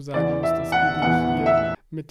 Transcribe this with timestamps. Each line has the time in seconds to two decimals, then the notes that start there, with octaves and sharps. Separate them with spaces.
0.14 E2 E3 B3 D5
0.43 E5
0.72 F#5
1.02 E2 E3 B3 F#5
1.46 E5